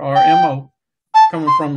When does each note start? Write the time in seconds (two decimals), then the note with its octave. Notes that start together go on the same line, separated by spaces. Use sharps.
0.15 G5
1.14 A5
1.47 C6